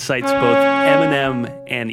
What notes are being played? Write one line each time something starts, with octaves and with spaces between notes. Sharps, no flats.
C#4 C#5